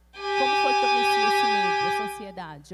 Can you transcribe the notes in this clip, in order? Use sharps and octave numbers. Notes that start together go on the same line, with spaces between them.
G4 G#5